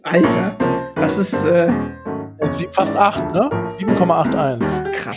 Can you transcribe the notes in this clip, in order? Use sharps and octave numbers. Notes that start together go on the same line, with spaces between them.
C5
A#1 A#2 F3 A#3 C#4 C#5
C#2 C3 F3 A#3 C#4 C5
G#1 F#2 D#3 F#3 A#3 B4
G2 D3 G3 A#3 C5
E2 B2 G#3 C#4
G#2 D#3 F#3 A3 C#4
F#1 E2 C#3 C#5
G#2 E3 G#3 C#4 D#5
D5
D#5
E1 D2 D3 F3 E5
A#1 A2 F3 A#4
A4
B1 A#2 G3 A#3 C#4 G#4
C2 C3 E3 G#3 C4
D#2 D#3 G3 G4
F#4
G4